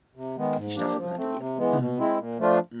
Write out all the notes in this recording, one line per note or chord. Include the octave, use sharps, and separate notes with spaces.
C3
D#3 G#3 B3
G#2
F3 A#3 D4 G4
F3
A3 C4
C3
E3 G#3 B3
B2
G#3 C4 E4
A#2
F3 A3 D4 F4